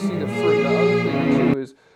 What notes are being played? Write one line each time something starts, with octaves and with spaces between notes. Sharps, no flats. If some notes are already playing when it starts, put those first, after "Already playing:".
Already playing: G#2 E3 G3
A#2 F3 G#4
E2 C#3 E3